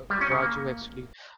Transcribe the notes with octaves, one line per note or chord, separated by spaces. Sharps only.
G3
C#4
C#3
A#3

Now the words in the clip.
Raju actually